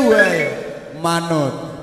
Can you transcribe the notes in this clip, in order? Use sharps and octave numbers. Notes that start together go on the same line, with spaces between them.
G6
G#6
E7
B6
C#7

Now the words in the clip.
wae. manut